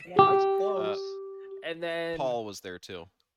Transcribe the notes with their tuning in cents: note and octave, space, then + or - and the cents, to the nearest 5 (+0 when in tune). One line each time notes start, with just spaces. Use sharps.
G4 -10